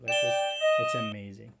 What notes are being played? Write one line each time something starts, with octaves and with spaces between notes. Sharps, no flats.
D5 G5 E7 G7
D#5